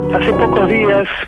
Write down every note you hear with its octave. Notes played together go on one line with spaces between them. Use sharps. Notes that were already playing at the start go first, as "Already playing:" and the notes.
Already playing: D#2 D3 F#3 B4
D2 C3 E3 C#5
C3 D#3